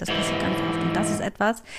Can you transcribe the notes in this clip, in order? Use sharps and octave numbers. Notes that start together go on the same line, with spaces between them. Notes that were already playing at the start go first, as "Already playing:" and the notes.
G#2 E3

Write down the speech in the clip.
Das passiert ganz oft. Und das ist etwas,